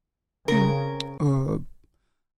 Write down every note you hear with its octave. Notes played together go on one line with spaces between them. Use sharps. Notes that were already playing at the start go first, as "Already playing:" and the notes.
C#3 C4 A#4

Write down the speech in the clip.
Mm. Og